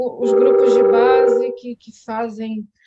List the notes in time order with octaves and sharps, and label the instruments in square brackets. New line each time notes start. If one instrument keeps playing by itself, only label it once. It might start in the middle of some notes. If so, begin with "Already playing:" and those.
[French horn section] G4 A#4 B4